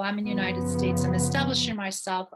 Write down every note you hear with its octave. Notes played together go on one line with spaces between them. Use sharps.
F#2 C#3 F3 B3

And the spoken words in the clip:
I'm in the United States. I'm establishing myself.